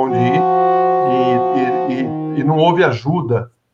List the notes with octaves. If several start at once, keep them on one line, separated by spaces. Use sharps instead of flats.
F3 F#4
D#3